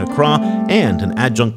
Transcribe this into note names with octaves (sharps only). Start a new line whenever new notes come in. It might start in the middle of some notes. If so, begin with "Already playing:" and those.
Already playing: A#3 C4
D4
A3
G3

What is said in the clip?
Accra and an adjunct